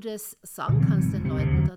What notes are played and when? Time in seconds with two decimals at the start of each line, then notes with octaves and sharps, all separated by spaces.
0.68 G2 A#2 D3
0.80 C3 E3 F#3 C4
0.99 G1 G#2
1.21 F#1 C3
1.37 E1 D2 C3
1.53 E2 D3 F#3